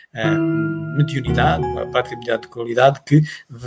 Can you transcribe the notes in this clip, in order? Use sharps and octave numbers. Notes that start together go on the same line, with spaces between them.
D#3 E4 F6
D#2 C3 E3 A#3 F#4
F#4 G#5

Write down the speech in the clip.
a mediunidade, uma prática de mediunidade de qualidade, que